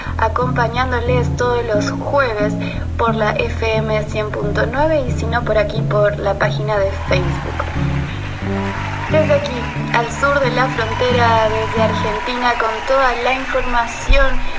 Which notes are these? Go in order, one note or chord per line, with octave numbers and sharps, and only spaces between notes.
E1
E2 C#3 F3
E1
E2 C#3 F3
A1
A2 F3 C#4
A1
A2 F3 C#4
E1
D2 D3 A3
E1
D2 D3 A3
F1
E2 D3 F3
F1
E2 D3 F3
D2
C#3 E3 A3
D2
C#3 E3 A3
E1
D2 C#3 F3
E1
D2 C#3 F3
G1
G2 D3 G3
G1
G2 D3 G3
D2
D3 A3
D2
D3 A3
G1
G2 F3 A3
G1
G2 F3 A3